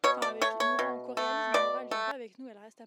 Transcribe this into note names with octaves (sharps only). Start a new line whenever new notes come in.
B2 C#5
D5
A3 C#5
C#5
B2
A3
B2 D5
A3